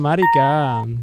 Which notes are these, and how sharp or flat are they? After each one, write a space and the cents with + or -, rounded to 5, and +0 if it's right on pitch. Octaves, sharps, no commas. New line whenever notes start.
A#5 -10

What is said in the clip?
Mari, que ha,